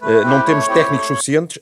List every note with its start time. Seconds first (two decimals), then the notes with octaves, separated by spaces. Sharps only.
0.02 A3 B4
0.23 C4 E4 G4
0.45 A3 C#5
0.68 C4 E4 G4
0.88 A3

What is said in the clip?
não temos técnicos suficientes